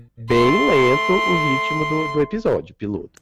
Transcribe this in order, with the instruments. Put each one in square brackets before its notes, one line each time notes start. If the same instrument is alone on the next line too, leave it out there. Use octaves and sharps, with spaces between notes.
[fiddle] A3 C6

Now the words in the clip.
bem lento o ritmo do, do episódio piloto.